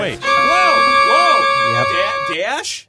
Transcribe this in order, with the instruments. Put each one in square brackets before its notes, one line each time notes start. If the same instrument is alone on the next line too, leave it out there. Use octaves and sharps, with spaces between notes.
[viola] C#5 D6